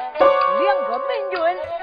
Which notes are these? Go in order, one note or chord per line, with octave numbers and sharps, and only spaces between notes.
C5 C#5 F#5 C#6 D6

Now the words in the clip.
两个门军